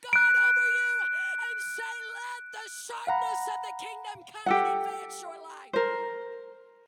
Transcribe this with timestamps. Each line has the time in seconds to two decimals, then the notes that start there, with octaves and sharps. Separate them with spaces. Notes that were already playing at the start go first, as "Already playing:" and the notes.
0.13 F#6 D7
3.07 F5 F#5 A#5 B5
4.46 G4 A4 F#5
5.73 A#4 C5